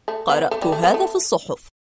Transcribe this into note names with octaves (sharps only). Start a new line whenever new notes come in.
A3
B3
A3
G3
A3
B3
A3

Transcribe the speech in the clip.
قرأت هذا في الصحف.